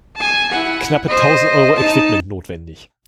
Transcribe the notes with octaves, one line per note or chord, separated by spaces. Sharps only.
G#5 A5
E4 F#5
C5 D#5
D#4 A5